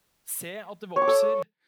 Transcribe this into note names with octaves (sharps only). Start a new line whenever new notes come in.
C#5
D6
A4